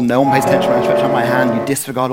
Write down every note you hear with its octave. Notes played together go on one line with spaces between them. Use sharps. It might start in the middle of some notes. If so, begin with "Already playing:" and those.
A#2 C#3 A3 G#5
C3 F#3 D5